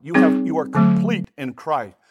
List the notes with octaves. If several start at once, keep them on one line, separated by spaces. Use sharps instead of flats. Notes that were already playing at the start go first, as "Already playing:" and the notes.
G3 C4 D#4 G#4
D3 F#3 A3